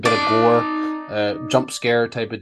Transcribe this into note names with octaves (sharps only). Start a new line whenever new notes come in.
D#4 D5 A5 D6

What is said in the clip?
bit of gore uh jump scare type of